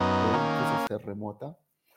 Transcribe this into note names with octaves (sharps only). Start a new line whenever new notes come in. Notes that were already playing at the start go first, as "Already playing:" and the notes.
Already playing: F#2 B3 D#4
D#3 A#3 C#4